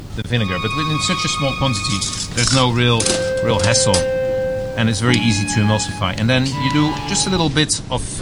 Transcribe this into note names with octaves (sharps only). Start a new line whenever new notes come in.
C#6 D#6
C5 G5
F#3 A3 D4 G#5
D3 B5
G#5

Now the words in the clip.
the vinegar. But within such a small quantity, there's no real, real hassle. And it's very easy to emulsify. And then you do just a little bit of,